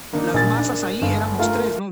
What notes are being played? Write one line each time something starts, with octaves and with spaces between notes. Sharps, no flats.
D#3 A#3 D4 D#4
A#1 A6
D4 A#4
G1 F5
A3 F4 A#4 F5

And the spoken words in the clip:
las masas ahí éramos tres, ¿no?